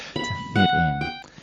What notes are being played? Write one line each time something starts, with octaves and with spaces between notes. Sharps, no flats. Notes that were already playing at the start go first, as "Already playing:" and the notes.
B5
F#5
G5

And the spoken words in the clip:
to fit in.